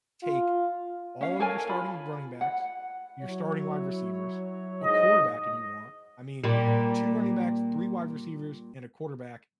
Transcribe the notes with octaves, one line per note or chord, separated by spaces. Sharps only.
F4
C#4 F5
A4 A#4 C#5 G#5
F4 B5
F#5
F#3 E4 C#5
G#2 D#5
A#2 G3